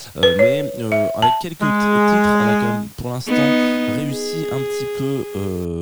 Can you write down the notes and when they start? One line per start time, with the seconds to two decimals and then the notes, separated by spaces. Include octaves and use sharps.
0.23 B4
0.39 C#5
0.92 E5
1.22 A5
1.61 G#3
3.27 B3 D#4
4.11 G#4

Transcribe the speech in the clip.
mais avec quelques titres, elle a quand même pour l'instant réussi un petit peu